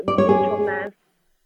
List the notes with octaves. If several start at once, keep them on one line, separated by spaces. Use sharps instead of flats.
D5
C#5
G#4